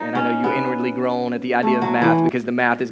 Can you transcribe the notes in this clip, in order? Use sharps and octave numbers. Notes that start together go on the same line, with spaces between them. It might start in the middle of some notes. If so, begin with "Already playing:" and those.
Already playing: D#4
C#4
B3
A3
F#3
E3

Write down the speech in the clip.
And I know you inwardly groan at the idea of math because the math is